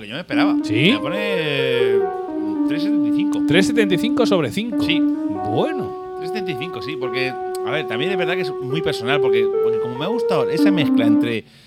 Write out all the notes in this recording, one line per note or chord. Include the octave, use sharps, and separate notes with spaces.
D4
D#4
C5
A#4
C5
A#4
G4
F#4
D#4
D4
D4
D4
D#4
F#4
F#4
G4
A4
A#4
A#4
D4
C4
D4